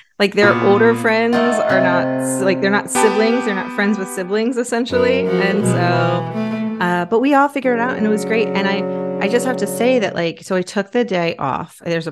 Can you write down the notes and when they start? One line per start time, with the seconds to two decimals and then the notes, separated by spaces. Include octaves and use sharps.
0.42 A#2 B3
1.33 A3 D#4 F4 F#5
1.69 C3 F4
2.95 B3 G4 G5 A5 B5
4.90 F#2 A#4
5.26 F3 F#4
5.59 B2 G#3
5.91 E3
6.33 A3
7.62 C#3 F#3 D4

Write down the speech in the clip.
like their older friends are not like they're not siblings they're not friends with siblings essentially and mm-hmm. so uh but we all figured it out and it was great and i i just have to say that like so i took the day off there's a